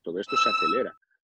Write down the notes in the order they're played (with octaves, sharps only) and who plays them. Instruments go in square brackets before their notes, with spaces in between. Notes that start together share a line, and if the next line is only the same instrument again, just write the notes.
[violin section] E6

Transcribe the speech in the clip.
todo esto se acelera.